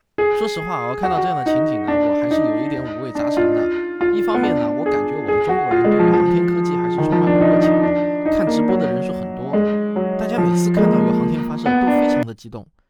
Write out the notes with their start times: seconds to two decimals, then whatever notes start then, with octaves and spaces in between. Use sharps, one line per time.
0.18 G#4
1.03 F#4
1.17 F#4
1.46 D#4
1.88 D4
2.31 D#4
3.15 D4
3.37 F4
4.01 F4
4.34 B3
4.43 D4
4.86 G#4
5.28 G#4
5.49 F#4
5.71 F4
5.85 G#3
5.99 F3
6.13 F3
6.98 D#3
7.12 F3
7.27 D4
7.41 D#4
7.62 D#4
7.83 D4
8.25 D#4
8.47 A#3
8.69 F#3
9.53 G#3
9.96 F#3
10.38 F3
10.77 G#3
10.81 A#3
11.66 B3
11.87 D4